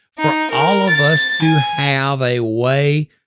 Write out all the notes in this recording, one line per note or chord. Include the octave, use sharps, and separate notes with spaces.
D#4
A#4
A6
G#5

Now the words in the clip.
for all of us to have a way